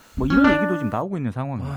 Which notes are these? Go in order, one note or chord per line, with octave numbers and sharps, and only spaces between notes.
D4
C#4
D4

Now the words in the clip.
뭐 이런 얘기도 지금 나오고 있는 상황입니다.